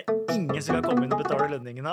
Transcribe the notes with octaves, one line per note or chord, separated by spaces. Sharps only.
A3
E3
G#2
E2 F#4
E4
B3
F#4
G#3 G#4
F#4
G#3
G#4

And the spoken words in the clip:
er ingen som kan komme inn og betale lønningene